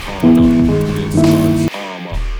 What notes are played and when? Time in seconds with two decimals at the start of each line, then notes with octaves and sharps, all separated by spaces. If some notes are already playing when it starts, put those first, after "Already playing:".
0.23 G#2 E3 G#3 B3 E4
0.69 G2 D#3 G#3
1.14 G2 D#3 A#3 E4